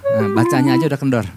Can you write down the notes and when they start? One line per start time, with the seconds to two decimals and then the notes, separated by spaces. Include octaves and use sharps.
0.05 C#5
0.21 G4
0.36 E4
0.46 F4
0.56 D4
0.66 E4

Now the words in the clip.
Nah, bacanya aja udah kendor.